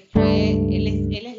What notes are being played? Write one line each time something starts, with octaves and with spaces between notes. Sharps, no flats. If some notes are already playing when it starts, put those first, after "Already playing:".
C#2 G2 A3